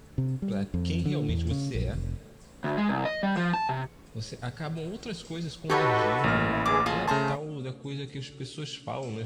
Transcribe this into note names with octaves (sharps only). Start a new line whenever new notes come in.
C3
G3
F2
D3
E2
C#3
A#1
F1
D2
G#3
C2
D#5
G3
F3
A5
C3
D#4 F#4 G4 A4 B4 C#5 D#5
A1 A#3 F6
E4
D3 E3 G#4 D6
F4 G#4 D#5 A5
C#3 A3 G#4 C5 A5 A#5